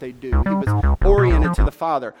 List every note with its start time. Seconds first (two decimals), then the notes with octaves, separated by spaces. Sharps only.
0.32 C#2
0.46 G3
0.67 G#2
0.83 C#2
1.01 D1
1.18 B2
1.30 B1
1.44 F3
1.58 G#1